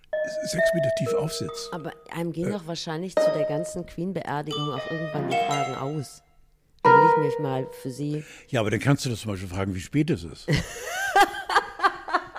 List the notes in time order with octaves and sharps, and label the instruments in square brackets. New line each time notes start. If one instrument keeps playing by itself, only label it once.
[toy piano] D#5
E5
A#4
D#6
[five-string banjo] D#5
[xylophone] A4 D6
[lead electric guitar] D#5
C2 F2
[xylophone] A#4 F#5 E7 [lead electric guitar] D#5 F5
[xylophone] E6 C7 F7
[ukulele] A#4 B4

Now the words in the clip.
sechs Meter tief aufsitzt? Aber einem Äh. gehen doch wahrscheinlich zu der ganzen Queen-Beerdigung auch irgendwann die Fragen aus. Da will ich mich mal für Sie. Ja, aber dann kannst du das zum Beispiel fragen, wie spät es ist.